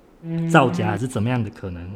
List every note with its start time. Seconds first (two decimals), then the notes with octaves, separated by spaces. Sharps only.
0.21 E3
0.62 F3